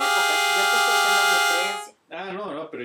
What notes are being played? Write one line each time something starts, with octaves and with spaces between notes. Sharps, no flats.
G4 G#4 F5